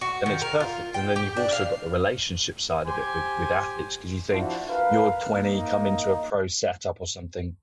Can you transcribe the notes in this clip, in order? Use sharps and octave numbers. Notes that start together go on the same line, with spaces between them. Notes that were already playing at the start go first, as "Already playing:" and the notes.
F#4
D#3
A#4
F4
G5
G4
D4
F5
G4 C5 G#5
F3 D4 E4 F#4 C5
A#4 B4 F5
A#3 D#4